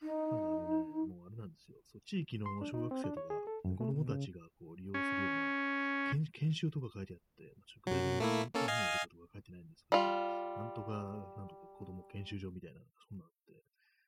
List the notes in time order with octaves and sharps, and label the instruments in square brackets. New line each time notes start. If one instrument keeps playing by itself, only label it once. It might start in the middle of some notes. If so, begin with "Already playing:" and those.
[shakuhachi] D#4
[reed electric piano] C6
D4
D#4
C4
D4
C#5
G#4
A4
F#2
A3
B2
C#3
[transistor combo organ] C#4
[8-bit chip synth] F#2 F#3
A3 A#3 E4
A#3 C#4 A4
D#5 F5 G#5
[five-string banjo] G3 F4